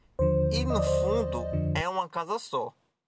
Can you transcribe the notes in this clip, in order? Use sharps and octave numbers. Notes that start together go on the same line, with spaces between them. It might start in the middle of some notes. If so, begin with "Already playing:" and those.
D#2 D3 F3 C5
D#5
D5
C5
F2 D3 F3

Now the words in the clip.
E no fundo é uma casa só.